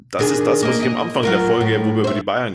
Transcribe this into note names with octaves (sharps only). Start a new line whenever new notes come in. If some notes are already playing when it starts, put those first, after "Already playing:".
D#3 D4 G#4
A#3 D#5
D#5
F#3 F4 A#4
A2
C5 E5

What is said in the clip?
das ist das, was ich am Anfang der Folge, wo wir über die Bayern